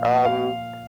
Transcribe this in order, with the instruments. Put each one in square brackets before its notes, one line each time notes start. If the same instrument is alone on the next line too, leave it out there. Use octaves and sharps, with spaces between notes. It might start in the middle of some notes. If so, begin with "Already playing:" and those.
Already playing: [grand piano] A#2 F3 F5
F5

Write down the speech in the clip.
Ähm,